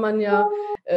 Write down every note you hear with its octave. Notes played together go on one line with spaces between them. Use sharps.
G#4